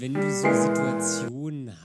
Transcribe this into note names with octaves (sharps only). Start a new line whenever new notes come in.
G3
A#2 E3 G#3 B3 C7